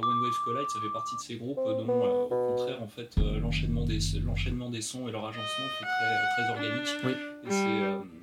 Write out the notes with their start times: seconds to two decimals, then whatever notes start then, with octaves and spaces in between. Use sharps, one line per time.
0.03 D6
1.57 C4
1.89 B3
2.31 B2
3.17 F#1 D#3
5.36 D#5
5.85 F#5
6.57 D4
7.47 G3